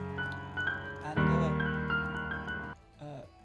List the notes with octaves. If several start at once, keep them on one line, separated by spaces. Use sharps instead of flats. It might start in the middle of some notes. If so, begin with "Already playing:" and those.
Already playing: F#2 C#3
F#6
F#6
G6
D#2 D#3 G3 A#3 F#6
G6
F#6
F6
F#6
G6
F#6